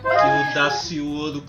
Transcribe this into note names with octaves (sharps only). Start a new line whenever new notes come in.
C5
F5
D#5
G#5